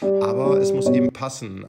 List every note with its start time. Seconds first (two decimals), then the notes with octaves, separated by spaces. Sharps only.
0.02 G3 D5
0.45 G3
0.85 B2 C#5